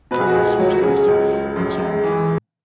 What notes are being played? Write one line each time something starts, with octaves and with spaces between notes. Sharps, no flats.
B2 B4
G#4
F#4
C#2 G#4
F#3
F#4
C#3 G#4
C#2
G#3
F#2
G#3
E3